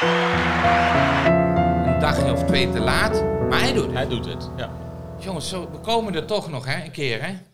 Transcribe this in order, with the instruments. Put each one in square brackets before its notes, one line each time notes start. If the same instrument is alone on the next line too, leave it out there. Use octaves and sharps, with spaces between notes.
[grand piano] F3 B4
E2
E2 F5
C#3 E5
F3 E5
E2 F5
E2 E5
D5
C#3 C#5
F#3
C2
C2 A4
B2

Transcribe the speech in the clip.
Een dagje of twee te laat, maar hij doet het. Hij doet het. Ja. Jongens, zo, we komen er toch nog hè, een keer, hè?